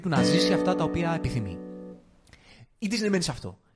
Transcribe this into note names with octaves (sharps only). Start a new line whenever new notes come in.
F#3 B3 D4 A4 D#5